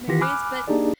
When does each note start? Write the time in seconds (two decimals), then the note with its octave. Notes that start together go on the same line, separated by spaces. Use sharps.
0.08 D#3 E3 F4 G4 A#6
0.21 G#5 B5 D6 F6 F#6
0.68 A#3 D4 D#4 G4 G#4 D5